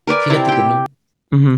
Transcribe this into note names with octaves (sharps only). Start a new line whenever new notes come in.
A#4 B4 D5 G#5
C3 C4 E4 A#5
G4 G5